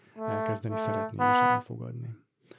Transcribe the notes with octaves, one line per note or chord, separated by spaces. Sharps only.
A3
A3
B3